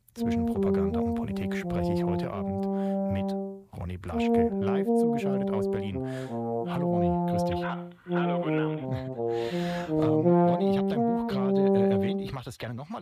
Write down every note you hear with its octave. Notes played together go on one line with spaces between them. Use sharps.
A#3
G3
A#3
G3
F3
G3
A#3
G3
A#3
G3
C3
A#2
F3
F3
D#3
C3
A#2
F3
D#3
F3
G3
A#3
G3